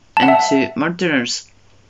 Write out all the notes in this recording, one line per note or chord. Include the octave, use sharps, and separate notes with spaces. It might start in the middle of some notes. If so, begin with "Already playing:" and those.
A5
F#5
E5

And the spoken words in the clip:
into murderers.